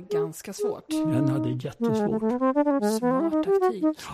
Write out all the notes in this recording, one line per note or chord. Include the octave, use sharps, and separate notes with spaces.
G#4
G#4
D#4
A#3
A3
G#3
A3
A3
B3
C4
D4
D4
C#4
G#3
A3
B3
C4
E4
D#4
G4
F#4
D#4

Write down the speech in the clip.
ganska svårt. Den hade jättesvårt. Smart taktik.